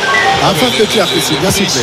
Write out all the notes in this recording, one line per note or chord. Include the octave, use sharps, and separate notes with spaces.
G6
C#6
B6
A#6
G5